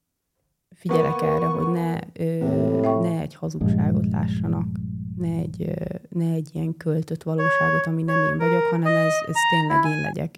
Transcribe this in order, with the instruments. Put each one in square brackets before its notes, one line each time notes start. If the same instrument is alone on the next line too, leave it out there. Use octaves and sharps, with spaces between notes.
[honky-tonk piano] A#3 B3 [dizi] C#6
[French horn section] A2 [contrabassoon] C3 [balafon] A#3
[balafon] E5 G5 C#6
[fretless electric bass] A#1 G2 G#3
[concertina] C#5
C#5
A#4
D#5
A#5
E4
G#5